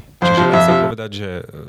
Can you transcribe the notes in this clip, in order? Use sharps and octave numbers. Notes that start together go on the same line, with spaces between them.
F2 C5
C3 F3
F2 E5
C3 F3